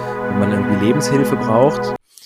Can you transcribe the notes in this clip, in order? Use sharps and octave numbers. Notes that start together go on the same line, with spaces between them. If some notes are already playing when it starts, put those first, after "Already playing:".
Already playing: B2 G#3 B3 B4
B4